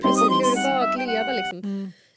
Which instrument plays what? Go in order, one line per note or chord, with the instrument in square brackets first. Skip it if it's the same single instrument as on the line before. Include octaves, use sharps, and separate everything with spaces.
[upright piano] G3 C4 D#4 [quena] C6
[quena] D#6
C6
C6
F#5
E5
G5
F#5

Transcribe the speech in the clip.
precis. Och hur det var att leva liksom,